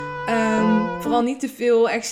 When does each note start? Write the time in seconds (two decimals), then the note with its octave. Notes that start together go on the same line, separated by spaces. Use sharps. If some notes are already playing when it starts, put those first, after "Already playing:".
Already playing: D3 B4
0.58 F3
1.05 D4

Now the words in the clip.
Ehm, vooral niet te veel